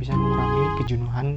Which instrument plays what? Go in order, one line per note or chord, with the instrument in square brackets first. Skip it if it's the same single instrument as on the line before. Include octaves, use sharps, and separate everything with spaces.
[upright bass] F#2 E4 [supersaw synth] G#4 [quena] C6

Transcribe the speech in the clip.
bisa mengurangi kejenuhan